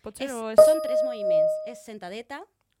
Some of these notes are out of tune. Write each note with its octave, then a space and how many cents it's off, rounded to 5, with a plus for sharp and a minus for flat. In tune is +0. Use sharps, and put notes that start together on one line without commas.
D#5 -10